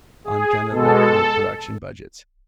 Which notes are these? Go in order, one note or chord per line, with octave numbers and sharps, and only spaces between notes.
G#4
B2 G#3 A4